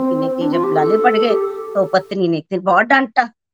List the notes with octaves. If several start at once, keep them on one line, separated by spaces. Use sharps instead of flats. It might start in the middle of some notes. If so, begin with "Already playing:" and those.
Already playing: C4
C4
D4
F4
G4
A4
G4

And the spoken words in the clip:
पीने के जब लाले पड़ गए तो पत्नी ने एक दिन बहुत डांटा।